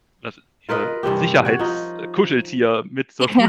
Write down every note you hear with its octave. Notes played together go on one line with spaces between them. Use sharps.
F4 A#4 B4 D#5
G2 C3 E3 G4
F#4 C#5
F3 D#4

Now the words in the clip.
ihr Sicherheits äh, Kuscheltier mit zur Ja.